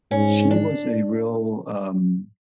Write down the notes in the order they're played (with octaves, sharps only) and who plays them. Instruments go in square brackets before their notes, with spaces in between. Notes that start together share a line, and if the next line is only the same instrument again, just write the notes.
[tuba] G#2 [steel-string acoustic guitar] C#4
[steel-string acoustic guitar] D4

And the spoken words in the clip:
She was a real, um,